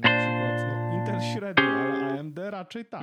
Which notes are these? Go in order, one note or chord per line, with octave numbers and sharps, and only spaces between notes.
A#2 D4 C5 B5 C6
C#4 G4 G#4 C5